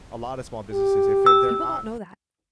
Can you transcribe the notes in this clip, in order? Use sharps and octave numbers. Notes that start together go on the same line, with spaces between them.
G4
E6